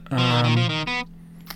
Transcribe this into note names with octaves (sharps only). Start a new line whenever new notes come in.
F3
D#3
D#3
F3
D#3
B3